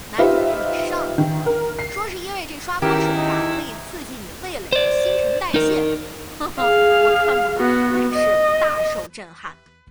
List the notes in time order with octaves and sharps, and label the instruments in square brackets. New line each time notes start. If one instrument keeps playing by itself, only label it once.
[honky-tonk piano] D#4 F4 G4 B4 C5 E5
D#3
A#4
C7
[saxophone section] E2 E4 [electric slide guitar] D#3 C#4 [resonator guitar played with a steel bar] G4 [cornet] A#4
[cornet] D#4
[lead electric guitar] C5 D5
D#4 A#4
[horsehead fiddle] G#4 F5
B3 F#4
D#5